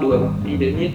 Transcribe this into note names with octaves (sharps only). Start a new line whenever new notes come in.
G#1 G3 G#3
G2 D4
F2
F#1 G2 D3 D#3